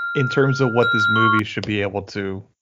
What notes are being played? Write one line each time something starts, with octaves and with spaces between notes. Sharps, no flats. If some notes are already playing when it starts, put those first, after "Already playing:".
Already playing: F6
F6
F6
C#6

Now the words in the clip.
in terms of what this movie should be able to.